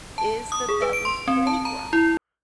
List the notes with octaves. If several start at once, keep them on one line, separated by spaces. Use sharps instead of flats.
A5
D#6
G#4
B4
D7
C6
C4
A5
A#5
E4